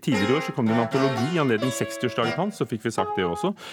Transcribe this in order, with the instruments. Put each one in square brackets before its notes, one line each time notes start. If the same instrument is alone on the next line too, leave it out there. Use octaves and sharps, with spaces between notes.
[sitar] C4 G#4 A#4
A2 E3
C3 A3 A#3
F4 F#4
E4 C#5
E2 A#3 B3
[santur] G#4